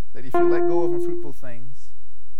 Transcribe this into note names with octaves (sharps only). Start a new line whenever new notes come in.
F4